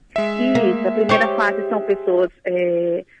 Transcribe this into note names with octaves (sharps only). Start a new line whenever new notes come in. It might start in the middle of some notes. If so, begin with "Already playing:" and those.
G#3 E5
A#3
G4 C5 C#5